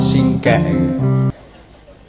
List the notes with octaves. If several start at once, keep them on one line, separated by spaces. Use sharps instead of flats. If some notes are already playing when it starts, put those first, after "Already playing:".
Already playing: E2 C3 G3
C4
E2 D3 F3 D4
C4
C2 C3 G3